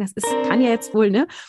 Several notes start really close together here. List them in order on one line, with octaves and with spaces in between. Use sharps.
A#4 D4 C4